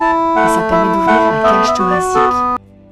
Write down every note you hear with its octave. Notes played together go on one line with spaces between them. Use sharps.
E4 A5
A3 F#5
E4 E5
A3 F#5
B3 E5
E5
F#4
D5
B3 A4